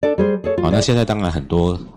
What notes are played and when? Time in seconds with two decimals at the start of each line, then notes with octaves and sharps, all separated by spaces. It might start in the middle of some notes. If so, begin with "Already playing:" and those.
0.03 D4 A4 D5
0.18 G3 G#4 C5
0.44 G#4 A4 C#5
0.58 F4
0.71 G#4 D5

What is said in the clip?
好，那现在当然很多